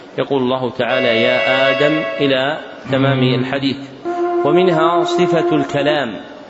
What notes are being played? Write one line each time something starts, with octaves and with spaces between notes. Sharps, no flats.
C#5 E5
C3
F4
F4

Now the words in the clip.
يقول الله تعالى يا آدم إلى تمام الحديث. ومنها صفة الكلام.